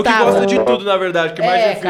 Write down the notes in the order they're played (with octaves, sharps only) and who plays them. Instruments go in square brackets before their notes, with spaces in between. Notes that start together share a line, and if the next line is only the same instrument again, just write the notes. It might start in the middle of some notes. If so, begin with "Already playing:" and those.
[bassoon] G2 [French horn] G3
[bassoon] E2
A2
B2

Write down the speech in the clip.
o que gosta de tudo, na verdade, que é mais é, difícil.